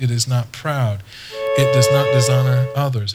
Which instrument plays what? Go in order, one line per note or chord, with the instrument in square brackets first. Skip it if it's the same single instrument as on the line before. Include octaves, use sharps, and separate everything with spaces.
[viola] A4 C#5